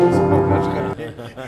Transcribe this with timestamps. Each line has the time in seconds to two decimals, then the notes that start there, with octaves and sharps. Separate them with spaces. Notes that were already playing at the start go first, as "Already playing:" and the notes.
Already playing: C2 F3 F4
0.12 G2
0.31 G2
0.50 G2